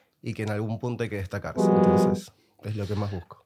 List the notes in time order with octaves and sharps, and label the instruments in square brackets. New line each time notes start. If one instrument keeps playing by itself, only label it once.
[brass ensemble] F3 G3 G#3 A#3 B3 F#4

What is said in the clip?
y que en algún punto hay que destacarse. Entonces, es lo que más busco.